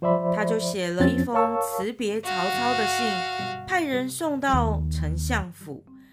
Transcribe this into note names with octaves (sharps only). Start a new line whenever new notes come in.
F3 C5 D5 E5 B5
F2 F3 C4 C#4 A6
A#4 C#5 F5 A5 C#6 E6
F#4 F5
D#2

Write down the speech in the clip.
他就写了一封辞别曹操的信，派人送到丞相府，